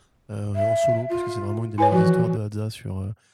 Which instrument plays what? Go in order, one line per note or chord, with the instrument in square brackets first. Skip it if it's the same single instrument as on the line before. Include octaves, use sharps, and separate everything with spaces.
[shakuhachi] E5
F4
[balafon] E4 B4 C#5 [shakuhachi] G#5
[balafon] E3 F3 [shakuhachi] F#4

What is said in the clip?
euh, en solo, parce que c'est vraiment une des meilleures histoires de Hadza sur, euh,